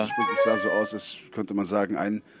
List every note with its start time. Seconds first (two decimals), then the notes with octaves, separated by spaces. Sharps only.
0.10 G#5
0.19 C#6
0.28 A#4
0.36 C#5
0.45 D5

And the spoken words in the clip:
Also sprich, ich sah so aus, als könnte man sagen, ein,